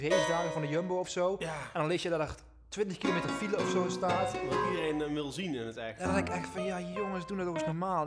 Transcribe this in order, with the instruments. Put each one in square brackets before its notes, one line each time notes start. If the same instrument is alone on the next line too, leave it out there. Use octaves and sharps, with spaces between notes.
[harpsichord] D#4 B4 C#5 D#5
[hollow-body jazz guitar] C#4 F4 C#5 D#5 B5
E3 C#4
B1 A#2 F#3 C4 B4
G#2 C3 C5 C#5 F#5
F#4
B2 F3 G#4 C5 C#5 B5
[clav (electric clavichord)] F2
A4
D#5
C5
D#4